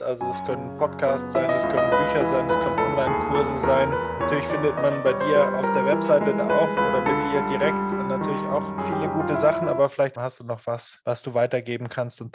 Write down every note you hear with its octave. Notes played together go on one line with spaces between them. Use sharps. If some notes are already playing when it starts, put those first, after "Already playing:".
F#2 G#5
C#3
F#2
B3
E3 E5
D#5
C#2
D#5
C#2 B4
E3
F1 B4
F1 A4
D#2 G#4
F1 A4
E2 A#4
E2 B4
E2 C#5
D#3 D5
B3 D#5
D5
G3 C#5
C5
G3 B4
G3 A#4
E3
G#3
G#3 B4
C#2 B4
D3 A4
G3
G3
G3
D#3
F#2
F#2 G#4
G4
D#3 G4
F4
F3 E4
F3 E4